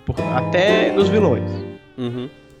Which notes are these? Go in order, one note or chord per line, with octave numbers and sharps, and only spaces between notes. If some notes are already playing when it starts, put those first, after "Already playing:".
G#2 E3 B4
D4 D#4 F#4 G4 C5
G2 F3 G3 A#3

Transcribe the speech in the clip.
por- até nos vilões. Uhum.